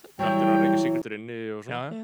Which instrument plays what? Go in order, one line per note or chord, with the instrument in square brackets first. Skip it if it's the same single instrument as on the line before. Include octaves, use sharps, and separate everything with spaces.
[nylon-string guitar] E3 F#3 [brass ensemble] G3 G5